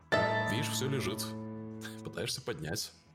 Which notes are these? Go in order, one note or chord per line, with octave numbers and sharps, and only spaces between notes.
A2 D#4 A4 E5 A6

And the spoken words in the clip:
Ну, видишь, все лежит пытаешься поднять.